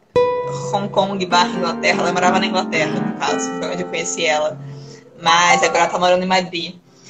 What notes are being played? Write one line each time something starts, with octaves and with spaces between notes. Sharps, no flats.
B4
D#2 C#4 A4 A#4 C6
G4 F5
D3 G3 C#4 F4 F5
A3 C4 D4 D#4 F4
D2 C3 D#3 D#4 G#4 D5
B2 D3 F#3 G3
C4 A4
C#6
G5
B4
G#5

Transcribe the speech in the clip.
Hong Kong barra Inglaterra, ela morava na Inglaterra, no caso, foi onde eu conheci ela. Mas agora ela tá morando em Madrid.